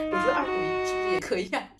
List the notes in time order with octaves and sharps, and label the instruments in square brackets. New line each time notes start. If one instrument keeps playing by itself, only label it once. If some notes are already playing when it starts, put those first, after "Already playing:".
Already playing: [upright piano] D#4
[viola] F4
F#4